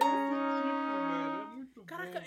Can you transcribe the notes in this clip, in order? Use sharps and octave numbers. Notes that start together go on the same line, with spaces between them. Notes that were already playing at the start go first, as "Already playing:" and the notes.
C#4 G#4 A#5
D#4